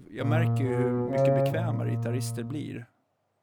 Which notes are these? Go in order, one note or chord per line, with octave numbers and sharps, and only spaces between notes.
A#2
B2
C#3
A#2